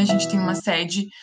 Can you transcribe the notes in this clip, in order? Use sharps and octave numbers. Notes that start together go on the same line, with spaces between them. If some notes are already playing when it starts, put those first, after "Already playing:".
Already playing: B2
E3 E5
E3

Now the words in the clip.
A gente tem uma sede